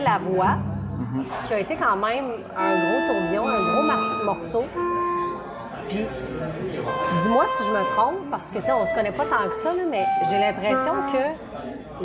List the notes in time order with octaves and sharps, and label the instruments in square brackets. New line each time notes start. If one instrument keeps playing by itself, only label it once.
[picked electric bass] E3
C#2 G2 G3 G#3
[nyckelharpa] E4 A5
A3 D#6
[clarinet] F4
[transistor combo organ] C5
[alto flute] E5
A4
G5
C4
C#4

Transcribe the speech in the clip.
La Voix, qui a été quand même un gros tourbillon, un gros morceau. Puis, dis-moi si je me trompe, parce que, tu sais, on se connaît pas tant que ça, mais j'ai l'impression que